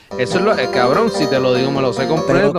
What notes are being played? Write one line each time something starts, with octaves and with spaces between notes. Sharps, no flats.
G2
G3 A#3
G2 D#4
F4
G3 A#3 F4
G4
G2 A#4
C5
G3 A#3
D#5
G2
F3 A#3
G2
F3 A#3
G2 C#5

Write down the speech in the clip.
Eso es lo, eh, cabrón, si te lo digo, me lo sé Pero, completo.